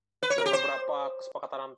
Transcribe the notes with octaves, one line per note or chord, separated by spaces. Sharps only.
B4
C#5
A#4
G4
C5